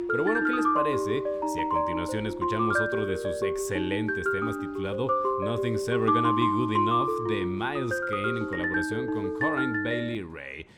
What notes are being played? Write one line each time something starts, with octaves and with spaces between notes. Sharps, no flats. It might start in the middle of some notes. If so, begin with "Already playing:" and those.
Already playing: F4
A4 F6
D#4 A6
G6
D#4 F6
D#6
D#4
D6
D5 C6
G4
G4
D5
D#4 A#5
D#4 A#5
C6
D5 A#5
D#4
C5
F4
F4 C6
F4 D6
F6
D5 G6
G4
A#4
D5
G4
G4
D#4
D#4
G4 G6
G4 F6
D4 D#6
D4
G4
C5
C5 D6
G4 C6
D5
G4
G4
G4
D#4 D6
D#4 C6
D#4 C6
D#4
F4 C6
F4 D6
A4
F4
F4
F4
F4 D#6
C5 G6
F6
C5 D#6
G4 F6
D#4
A#6
D#4
A6
D#4 G6
A4
D#4
A4
D#4 A6
D#4 F6
D#4 A6
D5 A#6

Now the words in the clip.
Pero bueno, ¿qué les parece si a continuación escuchamos otro de sus excelentes temas titulado Nothing's Ever Gonna Be Good Enough de Miles Kane en colaboración con Corinne Bailey Ray?